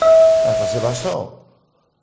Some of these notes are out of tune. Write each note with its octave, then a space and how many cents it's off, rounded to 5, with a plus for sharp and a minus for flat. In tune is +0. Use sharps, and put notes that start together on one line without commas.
E5 -30